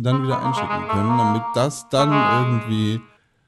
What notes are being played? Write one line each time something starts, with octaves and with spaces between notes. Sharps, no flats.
C4
B3
A#3
G#3
G#3
A3
A#3
A3
G#3